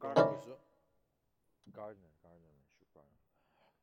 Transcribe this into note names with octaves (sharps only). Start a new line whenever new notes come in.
D#3 C#4 E4 A#4 C5 D5